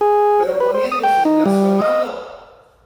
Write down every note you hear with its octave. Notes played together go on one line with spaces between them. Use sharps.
G#4
B4
C5
D#6
G5
D#4
G3
D#5